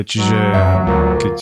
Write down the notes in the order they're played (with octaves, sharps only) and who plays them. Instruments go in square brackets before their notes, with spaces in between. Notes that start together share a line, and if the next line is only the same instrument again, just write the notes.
[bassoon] B2 [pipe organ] F#3
[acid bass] F#2 [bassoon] B3 [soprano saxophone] E5
[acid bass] D2 [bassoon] A#3 [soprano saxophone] F4